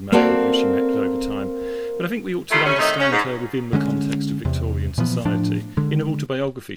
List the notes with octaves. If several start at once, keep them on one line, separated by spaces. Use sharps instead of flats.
A#3 C4 F#4 A4 A#4 D5
D#3 G3 A3 E4 F4
G3 A3 C#4
D#3 A3 C4 D#4
C#4
G#2
D3 G#3 B3 C#4
E2 C3
A#2 E3 F3 B3
A2 F3 D4
D3 G#3